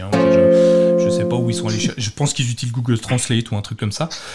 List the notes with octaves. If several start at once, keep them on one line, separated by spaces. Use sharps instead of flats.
F3 A3 C#4